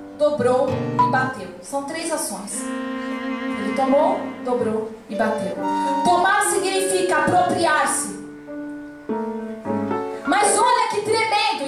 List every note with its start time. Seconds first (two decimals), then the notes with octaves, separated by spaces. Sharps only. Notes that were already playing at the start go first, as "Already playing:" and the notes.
0.68 B2 D3 A#3
0.99 B5
2.55 A#3 C4
5.12 D5
5.62 A#5
6.44 F4
6.73 C#5
9.09 A3 A#3
9.65 G#2 G#3 A3
9.91 F#4 A4
10.25 C#6 F6
10.41 G4 G#4 C#5 D5 E5 G5
10.60 C5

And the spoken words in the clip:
dobrou e bateu. São três ações. Ele tomou, dobrou e bateu. Tomar significa apropriar-se. Mas olha que tremendo!